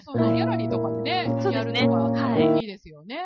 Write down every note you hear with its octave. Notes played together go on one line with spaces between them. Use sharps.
A#2 A#3 E4
A#2 A#3 E4
A#2 A#3 C#4
A#2 A#3 C#4
D#3 A#3 E4